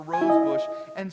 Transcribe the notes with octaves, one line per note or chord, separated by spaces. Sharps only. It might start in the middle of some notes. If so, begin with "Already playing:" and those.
G#5
E4
D#5